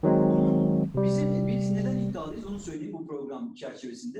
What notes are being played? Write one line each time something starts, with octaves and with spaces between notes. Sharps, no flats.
D#3 F#3 G#3 C4
C3 G3